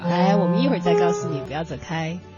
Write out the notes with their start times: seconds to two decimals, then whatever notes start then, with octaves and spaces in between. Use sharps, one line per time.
0.04 F3
0.86 G#4
1.20 C3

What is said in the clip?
哎，我们一会儿再告诉你，不要走开。